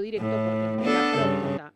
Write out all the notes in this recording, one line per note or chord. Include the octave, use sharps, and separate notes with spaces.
A2
B3 D4 A4
G2 C#3